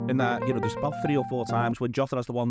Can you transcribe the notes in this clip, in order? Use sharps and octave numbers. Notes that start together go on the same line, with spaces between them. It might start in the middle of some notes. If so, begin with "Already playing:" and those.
Already playing: A#2 G3 A#3
G4
A#4
C5
G4
A#4
C5
F5
G5
A#2 G3 A#3 F5